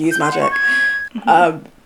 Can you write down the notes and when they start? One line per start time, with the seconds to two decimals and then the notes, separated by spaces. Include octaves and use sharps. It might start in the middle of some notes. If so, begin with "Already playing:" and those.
0.11 G6
0.21 C6
0.31 F#5
0.41 C#6
0.51 G#6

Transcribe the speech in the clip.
use magic. Um,